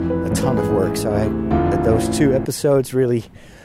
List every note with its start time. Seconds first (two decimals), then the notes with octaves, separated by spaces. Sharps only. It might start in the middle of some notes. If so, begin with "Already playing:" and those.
Already playing: F1 F2 E3
0.10 B4
0.30 A1 G#2 E3
0.43 B4
0.57 G#4
0.70 A1 G#2 E3
1.10 D2 C3 E3
1.51 F1 E2 D3 F4
1.91 A1 A2 E3